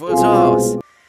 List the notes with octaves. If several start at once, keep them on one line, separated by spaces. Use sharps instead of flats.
C2 B2 G#3 C4 F4 G#4